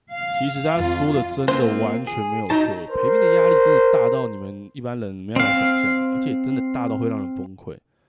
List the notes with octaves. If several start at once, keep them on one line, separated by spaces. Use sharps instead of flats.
F5
F2 F4
A#3 C4 F4 C5
G#4
F#3 D#4 A5 A#5
A#4 C5
C4 F5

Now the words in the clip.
其实他说的真的完全没有错，陪病的压力真的大到你们一般人没办法想象，而且真的大到会让人崩溃，